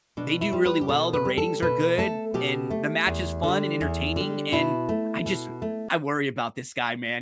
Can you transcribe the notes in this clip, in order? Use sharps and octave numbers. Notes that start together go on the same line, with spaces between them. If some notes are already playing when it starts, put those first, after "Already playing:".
B2 D4
E4
G3
B4
G4
B2 A4
B4
G3
A4
B2 B4
A3 A4
B2 G4
A3
E2
D3 G3
E2
D3 G3
B2 E4
A3
B2
A3